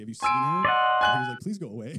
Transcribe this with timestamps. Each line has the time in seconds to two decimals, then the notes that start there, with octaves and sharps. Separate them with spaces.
0.22 G#5 C6 E6 D7
0.65 D5 D#5 F#5
1.01 G#5 F#6 F#7